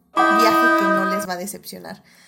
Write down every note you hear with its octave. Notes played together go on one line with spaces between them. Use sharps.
E4 D#5 F#5 D6 D#6 G6